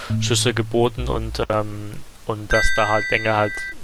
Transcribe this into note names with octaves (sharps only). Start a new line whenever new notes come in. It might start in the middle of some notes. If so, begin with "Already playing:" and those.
A2
A#1
G6 B6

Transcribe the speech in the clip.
Schüsse geboten und, ähm, und dass da halt Engel halt